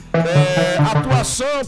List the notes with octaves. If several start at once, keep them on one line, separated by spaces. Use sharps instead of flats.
E3
D3
E3
D3
D3
C3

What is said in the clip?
é, atuação